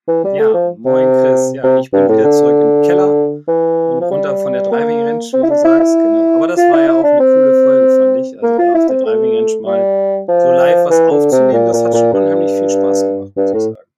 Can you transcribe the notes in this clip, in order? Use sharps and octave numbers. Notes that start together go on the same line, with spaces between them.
E3
G3
A3
F3
C3
C3
G2
A2
D3
E3
F3
G3
A#3
C4
E4
D4
E4
E4
F4
E4
E4
D4
C4
A#3
F4
E4
C4
A3
G3
F3
E3
D3
C3
A#2
A#2
A#2
G2
G2
A2